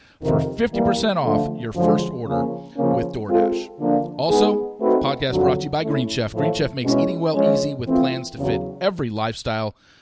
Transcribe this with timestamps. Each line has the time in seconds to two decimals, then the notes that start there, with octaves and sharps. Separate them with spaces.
0.22 F2 C3 D#3
0.72 E3 G3 A#3
1.23 D3 F3 A3
1.75 F#2 D3 F3 G#3
2.26 C#3 F3 A#3 C#4
2.76 C#3 F3 A#3 C#4
3.27 G#3 C4 F4 A4
3.78 D3 F3 A#3 D4
4.29 G#3 B3 D#4 G#4
4.80 A3 C4 D#4 F#4 B4
5.31 F2 D3 F#3
5.82 A3 C#4 E4
6.33 A2 F3 A3
6.84 B2 G#3 C#4 E4
7.34 F3 G#3 C#4
7.85 E3 A3 C4 F4
8.36 E2 C#3 F#3